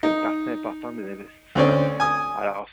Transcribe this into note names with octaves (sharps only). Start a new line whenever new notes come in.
D#4
D2 C4 C#4 D5
G#5 D#6